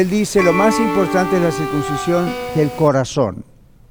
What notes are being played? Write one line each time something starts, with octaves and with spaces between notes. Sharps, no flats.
D4 A4 C#6 B6 D7
G4
F#5
B3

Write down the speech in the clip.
él dice, lo más importante es la circuncisión del corazón